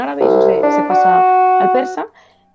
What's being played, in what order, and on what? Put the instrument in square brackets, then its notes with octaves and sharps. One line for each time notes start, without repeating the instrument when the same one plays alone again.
[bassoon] C2
D4
F#4